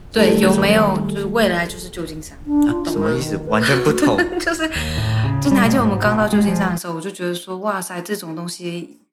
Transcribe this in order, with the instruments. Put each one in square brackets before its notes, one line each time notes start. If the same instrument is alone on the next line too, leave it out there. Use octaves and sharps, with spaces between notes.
[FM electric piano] D#3 G3 A3 G#4 A4
[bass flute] D4
F4
A#4
D#3
B4
F#4
[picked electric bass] D#2
A2
C#3
G3
B2
G#2
B2
G#3
F3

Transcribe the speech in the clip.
对，有没有就是未来就是旧金山啊？什么意思？完全不同。就是，就你还记得我们刚到旧金山的时候，我就觉得说，哇塞，这种东西。